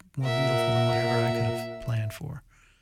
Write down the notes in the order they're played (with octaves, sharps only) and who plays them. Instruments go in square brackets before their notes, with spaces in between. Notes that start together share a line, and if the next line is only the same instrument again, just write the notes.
[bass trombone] A#2 [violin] A#4 F#5 [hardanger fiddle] E5